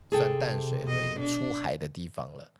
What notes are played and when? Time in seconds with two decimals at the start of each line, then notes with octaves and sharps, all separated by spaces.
0.12 C3 G#4 A4 G5
0.84 B2 D#5
1.21 D4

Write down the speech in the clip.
算淡水河已经出海的地方了。